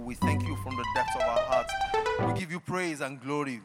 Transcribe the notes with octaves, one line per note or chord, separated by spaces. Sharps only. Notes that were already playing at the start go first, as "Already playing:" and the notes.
G2 F#3 B3 B5
C6
C6
B5
A5
G5
E5
D#5
E5
G5
G5
A4
B4
A2 G3 B3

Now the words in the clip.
We thank you from the depths of our hearts. We give you praise and glory.